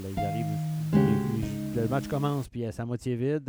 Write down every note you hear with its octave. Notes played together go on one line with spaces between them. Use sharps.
D#3 F5
D2 C#3 G#3 F#4 G4
G#3 D#4